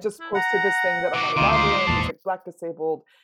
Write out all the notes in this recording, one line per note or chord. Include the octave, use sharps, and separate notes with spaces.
E4
F#5 A#5
C3 F#4 D6
D2 C3 D#3 D#4 F4
G#3 C5
G#1 E2 A#2 A5